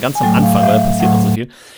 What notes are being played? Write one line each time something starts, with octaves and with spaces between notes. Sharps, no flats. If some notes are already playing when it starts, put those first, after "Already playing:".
G#5
A2 F#3 A3 G5
F5
F5
E5
A2 F#3 A3 F#5